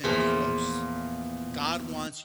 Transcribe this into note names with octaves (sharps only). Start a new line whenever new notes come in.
E2 A#2 F3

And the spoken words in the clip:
him close. God wants